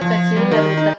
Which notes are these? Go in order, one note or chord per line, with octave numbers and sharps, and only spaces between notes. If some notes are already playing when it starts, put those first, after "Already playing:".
F3
G3
D#3
D#4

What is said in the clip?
ocasión la ruta